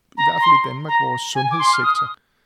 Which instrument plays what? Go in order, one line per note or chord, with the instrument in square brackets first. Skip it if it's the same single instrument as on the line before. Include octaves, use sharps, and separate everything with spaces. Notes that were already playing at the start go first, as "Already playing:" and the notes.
[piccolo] A#5
A#5
C6
A#5
G#5
D6
C6
F6
D#6